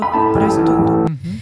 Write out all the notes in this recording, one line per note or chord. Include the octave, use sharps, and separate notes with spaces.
B5
A2 A5
A1
E3
A1